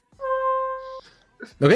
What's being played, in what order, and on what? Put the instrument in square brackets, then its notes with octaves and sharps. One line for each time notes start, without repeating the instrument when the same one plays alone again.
[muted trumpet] C5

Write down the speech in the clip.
¿Ok?